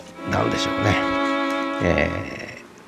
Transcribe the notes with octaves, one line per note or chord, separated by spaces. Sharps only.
C#4 E4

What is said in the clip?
何でしょうね、えー、